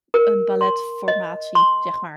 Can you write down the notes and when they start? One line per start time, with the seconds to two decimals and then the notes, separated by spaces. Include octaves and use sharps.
0.14 A#4
0.61 C6
1.08 D#5
1.55 C6